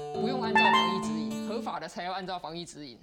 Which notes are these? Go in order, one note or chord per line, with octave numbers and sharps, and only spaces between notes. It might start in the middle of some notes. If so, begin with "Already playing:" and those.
Already playing: D3
A1
A1
A5
A#5
D4 C6
A2
D4